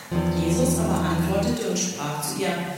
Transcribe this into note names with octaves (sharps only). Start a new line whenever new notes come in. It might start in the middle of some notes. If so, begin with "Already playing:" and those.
E2 G2 D#3 F3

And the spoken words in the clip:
Jesus aber antwortete und sprach zu ihr,